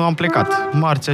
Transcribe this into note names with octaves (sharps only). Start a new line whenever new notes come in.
E4
G4
G4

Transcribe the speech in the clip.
am plecat. Marțea